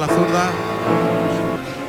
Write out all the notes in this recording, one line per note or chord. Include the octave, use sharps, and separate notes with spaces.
A1 A2 E3
A#1 A2 E3 A3 E4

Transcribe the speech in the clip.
la zurda.